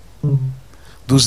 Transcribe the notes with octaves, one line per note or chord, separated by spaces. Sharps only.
D3
C#3
C3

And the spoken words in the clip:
Dos